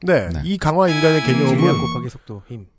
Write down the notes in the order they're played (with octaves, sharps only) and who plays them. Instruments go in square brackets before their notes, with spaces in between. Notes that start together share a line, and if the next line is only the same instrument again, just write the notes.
[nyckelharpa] E4 G#5
[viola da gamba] E3 A#3
[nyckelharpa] C#6